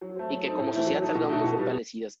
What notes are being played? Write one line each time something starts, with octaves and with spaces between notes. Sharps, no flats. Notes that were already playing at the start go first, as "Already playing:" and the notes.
F#3
A3 C4
F#3
C4 D#4 A4
A2
E3 A3 C4 E4
F#3
A3 D#4 A4
B2
A3 D#4 F#4 A4
B2
G3 B3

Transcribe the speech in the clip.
Y que como sociedad salgan muy fortalecidas.